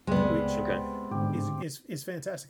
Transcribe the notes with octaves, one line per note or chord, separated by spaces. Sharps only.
C#2 C3 G#3 B3 C4 D5
G#2 D3 G4